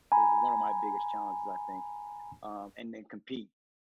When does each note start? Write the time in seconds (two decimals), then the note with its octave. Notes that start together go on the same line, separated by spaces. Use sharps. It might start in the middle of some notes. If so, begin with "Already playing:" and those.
0.12 G#5 A#5 B5